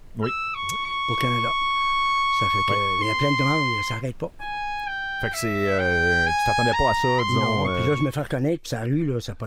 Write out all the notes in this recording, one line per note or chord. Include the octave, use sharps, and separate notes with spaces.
E6
C#6
C#6
C6
G#5
G5
E5
G5
G#5
A#5
C6
C#6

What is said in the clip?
Oui. pour Canada. Ça fait que Ouais. il y a plein de demandes, ça n'arrête pas. Fait que c'est. euh, tu t'attendais pas à ça, disons. non, euh, puis là, je me fais reconnaître, puis ça rue, là, ça n'a pas